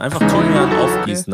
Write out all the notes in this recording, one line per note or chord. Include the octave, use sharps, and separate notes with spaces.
E2 C#3 E3 D#4
E4
F#4
A4